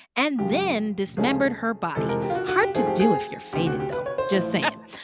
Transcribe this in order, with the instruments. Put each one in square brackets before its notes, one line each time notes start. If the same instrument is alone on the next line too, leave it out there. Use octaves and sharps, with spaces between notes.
[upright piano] G#1 F#2 C#3 F#3 G4
C#2 C3 F3 A3 C#4 G#4
F2 C3 E3 G#3 A4
A#4
G4
F4
F#4
F#4
G4
G#2 F3 A3 C4 G#4
G4
G#4
D2 C3 D#3 G4
F#4
G4
B4
C#5
C5
A1 A2 F3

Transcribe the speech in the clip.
and then dismembered her body. Hard to do if you're faded, though. Just saying.